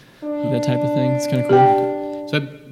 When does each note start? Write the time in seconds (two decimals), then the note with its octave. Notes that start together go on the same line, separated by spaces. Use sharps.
0.24 D4
1.49 G4 G5